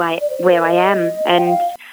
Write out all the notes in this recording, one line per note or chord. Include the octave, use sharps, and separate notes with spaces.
D5
C5
C5
A#4
D#5
F5
G5
F5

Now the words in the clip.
I where I am. And